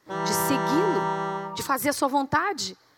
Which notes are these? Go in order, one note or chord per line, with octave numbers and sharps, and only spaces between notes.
E3 G3 A#5 D6